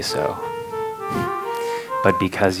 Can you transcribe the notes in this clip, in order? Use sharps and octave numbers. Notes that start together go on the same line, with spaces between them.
A4
A#4
A4
G4
F4
G4
A#4
C5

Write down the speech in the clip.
so. But because